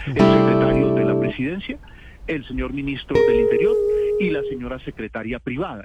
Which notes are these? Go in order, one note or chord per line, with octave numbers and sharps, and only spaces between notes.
C3 G3 A3 D4 E4 G4
G#4 A#4